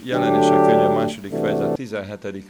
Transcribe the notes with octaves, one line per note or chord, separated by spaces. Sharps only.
D3 F#3 A3 D4 G4
C3 E3 A3 D4 F#4